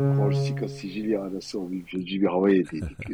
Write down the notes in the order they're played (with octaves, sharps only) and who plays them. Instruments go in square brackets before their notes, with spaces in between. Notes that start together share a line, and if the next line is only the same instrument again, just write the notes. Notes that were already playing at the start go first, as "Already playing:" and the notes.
Already playing: [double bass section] C#3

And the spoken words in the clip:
Korsika Sicilya arası o feci bir hava yediydik.